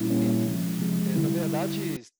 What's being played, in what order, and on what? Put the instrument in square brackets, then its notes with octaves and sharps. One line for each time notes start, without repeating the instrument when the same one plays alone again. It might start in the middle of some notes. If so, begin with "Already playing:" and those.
Already playing: [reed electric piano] A#2 G3 A#3 C#4 E4
A#2 G3 A#3 C#4 E4
C3 F3 G#3
C3 F3 G#3
D3 G3 B3 E4